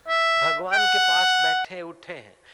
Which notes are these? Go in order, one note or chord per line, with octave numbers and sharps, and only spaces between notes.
E5
G5
F#5